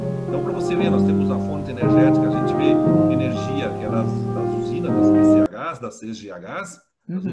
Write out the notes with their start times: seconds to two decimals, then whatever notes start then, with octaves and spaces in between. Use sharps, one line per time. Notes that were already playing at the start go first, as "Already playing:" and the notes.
Already playing: C3 F3 G#3 C#5
0.28 F4
0.53 F4
0.65 G4
0.76 G2 G3 F4
1.81 C3 D#3 G#3 D#4
2.32 G4
2.43 F4
2.54 D#4
2.65 F4
2.84 G#2 F3 G#3 D#4
3.35 G4
3.86 A#2 G3 G4
4.26 G4
4.37 F4
4.88 G#2 G3 D#4
5.14 D#4